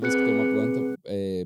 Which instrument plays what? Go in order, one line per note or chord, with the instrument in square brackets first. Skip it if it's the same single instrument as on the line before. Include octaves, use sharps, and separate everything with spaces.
[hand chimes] C4 G#4 B4 F#6 C#7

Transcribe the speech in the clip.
vez que tem uma planta, é,